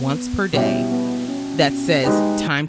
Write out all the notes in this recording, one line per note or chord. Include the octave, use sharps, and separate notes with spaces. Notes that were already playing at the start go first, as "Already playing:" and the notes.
Already playing: B3
B2 G3 B3 C#4 E4 G4
B3
C#4
G#3 D#4 G4 B4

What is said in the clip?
once per day that says time